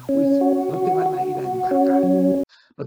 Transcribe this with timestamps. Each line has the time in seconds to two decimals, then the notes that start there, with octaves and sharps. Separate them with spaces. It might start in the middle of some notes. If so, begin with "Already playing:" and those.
0.09 C#4
0.41 F#4
0.74 F#4
1.06 F#4
1.39 F#4
1.71 C#4
2.03 F#3